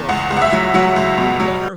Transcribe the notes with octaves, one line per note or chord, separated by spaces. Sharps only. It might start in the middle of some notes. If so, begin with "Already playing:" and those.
Already playing: E2
C#2 F#5
C#2
F#5
E5
F#3
F#3 F#5
C#2
B2
F#3